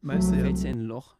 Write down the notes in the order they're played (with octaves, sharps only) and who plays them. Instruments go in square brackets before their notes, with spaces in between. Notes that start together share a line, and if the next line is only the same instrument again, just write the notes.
[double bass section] C2 C3 F#3 A3